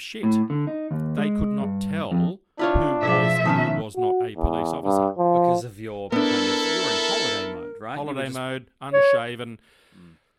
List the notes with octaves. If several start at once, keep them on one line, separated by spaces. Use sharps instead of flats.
A2
D3
D#4
D#2
G#3
G2
F2
D4 E4 F4 C#5
B2 F3 G#4 E5 D6
D#3 B3 C#4 G#5 A5 D#6
F#4
E2
G2
F3
B3 D4 E4 A4 A#4
C#5